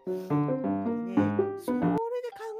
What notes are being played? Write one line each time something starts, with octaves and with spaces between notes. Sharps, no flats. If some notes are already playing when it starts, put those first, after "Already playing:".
F#3
D3
C4
G2
A#3
G#2
G4
B3
A#1